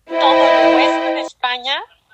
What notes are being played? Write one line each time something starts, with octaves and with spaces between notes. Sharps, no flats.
E4 C5 D#5 G5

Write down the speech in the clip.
todo el oeste de España